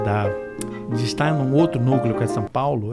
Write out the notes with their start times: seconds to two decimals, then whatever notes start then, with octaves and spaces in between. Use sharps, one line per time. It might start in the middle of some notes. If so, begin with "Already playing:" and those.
Already playing: A#2 G4 G#4 C5
0.25 G#4 C5
0.58 A#2 G#3
0.91 D#4 G4
1.25 D5 F5
1.58 C5 D#5
1.92 A#2 G#3 D5 F5
2.14 D#4 G4
2.30 F4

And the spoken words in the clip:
da, de estar num outro núcleo que é São Paulo,